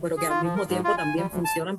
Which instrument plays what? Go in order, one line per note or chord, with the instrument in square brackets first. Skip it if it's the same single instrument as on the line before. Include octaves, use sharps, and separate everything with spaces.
[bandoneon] G#4
F4
F3
A#4
G#2
F4
G#5
G3
D2
A5